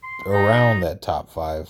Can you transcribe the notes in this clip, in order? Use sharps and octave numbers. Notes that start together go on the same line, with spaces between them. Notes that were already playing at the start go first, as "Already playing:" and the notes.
C6
D#4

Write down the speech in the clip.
around that top five.